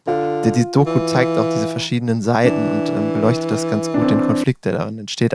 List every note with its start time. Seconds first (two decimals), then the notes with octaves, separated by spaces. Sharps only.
0.07 D3 F4
0.87 E3
2.44 E3 D4
3.94 D4
4.02 C4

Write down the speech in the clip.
die, die Doku zeigt auch diese verschiedenen Seiten und ähm, beleuchtet das ganz gut, den Konflikt, der darin entsteht.